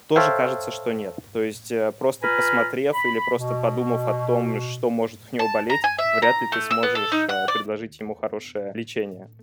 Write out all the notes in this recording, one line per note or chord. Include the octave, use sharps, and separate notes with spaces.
A4 C5 C#5 E5 F5 G5
F4 B4 G#5 A#5 B5 F6
B5
B2
A5
A#5
G#5
E5
A#5
A3
E6
B3
A4
D#4
F#5
D5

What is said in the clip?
Тоже кажется, что нет. То есть э, просто посмотрев или просто подумав о том, что может у него болеть, вряд ли ты сможешь э, предложить ему хорошее лечение.